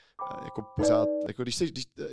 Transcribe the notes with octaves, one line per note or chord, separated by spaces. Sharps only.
C5 G5 B5 D6
D#4 B4 D5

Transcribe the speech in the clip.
jako pořád, jako když, se, když